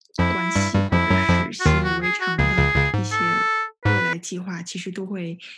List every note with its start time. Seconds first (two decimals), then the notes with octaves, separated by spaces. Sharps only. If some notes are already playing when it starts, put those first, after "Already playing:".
0.19 F2 F3 E4
0.56 G2 G3
0.74 G2 G3
0.92 F2 F3 E4
1.10 F#2 F#3
1.29 F2 F3
1.60 F#4
1.66 D#2 D#3 F4
1.84 F#4
2.02 G#4
2.21 F#4
2.39 C#2 C#3 G#4
2.57 C#2 C#3
2.75 C#2 C#3
2.94 G#2
3.12 A4
3.85 G#2 B4